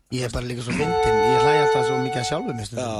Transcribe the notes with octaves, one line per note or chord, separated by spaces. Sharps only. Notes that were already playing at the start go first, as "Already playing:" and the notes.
A4 F#5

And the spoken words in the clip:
Ég er bara líka svo fyndin Ég hlæði alltaf svo mikið að sjálfu mér Já,